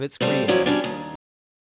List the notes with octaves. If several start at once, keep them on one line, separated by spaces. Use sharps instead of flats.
C#3 G3 A3 C4
F3 F#3 C#4 E4 D5
G3 C#4 D4
D#2